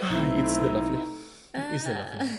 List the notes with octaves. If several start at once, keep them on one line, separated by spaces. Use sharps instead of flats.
B1 A3 C4 D#4 E4 B4